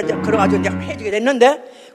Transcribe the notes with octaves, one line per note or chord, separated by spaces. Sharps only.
D#3
F#2
D3
F#2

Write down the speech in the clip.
이제 그래가지고 이제 해주게 됐는데